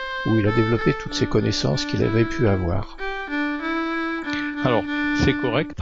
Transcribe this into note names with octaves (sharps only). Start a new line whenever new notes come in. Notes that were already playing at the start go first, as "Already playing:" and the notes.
Already playing: C5
A4
A4
D4
D4
D4
E4
G4
D4
E4
D4
D4
D4